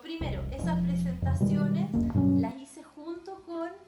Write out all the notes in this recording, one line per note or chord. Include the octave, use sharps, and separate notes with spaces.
E1 C2
E1 F3
F2 C#3
B2 D#3 G3 G#3
F#1 D2 A#3
G2 B2 F#3 C#4